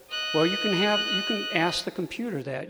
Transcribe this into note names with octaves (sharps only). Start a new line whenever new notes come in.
D#5 F#6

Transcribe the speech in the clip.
Well, you can have you can ask the computer that.